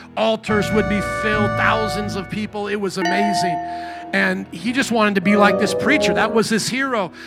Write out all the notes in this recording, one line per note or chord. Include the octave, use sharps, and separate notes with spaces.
E2 A#2 D5 F#5
A#1 C#4
A1 A2
E4 F5
G2 F#3 D5 D#5
E3
E2 G#3 C#4
A#3